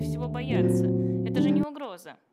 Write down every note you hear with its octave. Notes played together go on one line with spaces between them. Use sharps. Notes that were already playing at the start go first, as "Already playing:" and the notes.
Already playing: D#2 D3 A3
A#2 F#3 C4
D#3 G3 D4